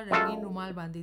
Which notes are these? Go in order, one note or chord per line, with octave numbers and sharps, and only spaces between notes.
F#2 G#3 A3 F4 A4